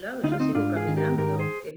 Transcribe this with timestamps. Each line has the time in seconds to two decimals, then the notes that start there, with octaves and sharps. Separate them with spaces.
0.24 D2 D#4
0.32 F4
0.40 C4 D#4
0.55 G#2 D4 F4
0.76 F4 G#4
0.87 D#3
0.97 G4 A#4
1.18 G#2 G4 A#4
1.39 G#4 C5